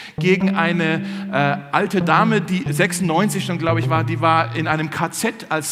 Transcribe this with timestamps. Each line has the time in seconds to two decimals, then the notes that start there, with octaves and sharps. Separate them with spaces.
0.18 D#3
0.29 F3
0.41 G3
2.01 F3
2.10 D#3
2.19 F3
2.28 D#3
2.66 D3
2.84 F3
3.04 D#3
3.22 D3
3.41 C3
3.69 A#2
3.83 C3
3.95 A#2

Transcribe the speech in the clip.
gegen eine äh, alte Dame, die 96 schon, glaube ich, war, die war in einem KZ als